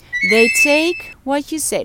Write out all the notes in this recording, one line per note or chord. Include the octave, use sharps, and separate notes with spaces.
B6
C#7
C7
E7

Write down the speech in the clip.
They take what you say.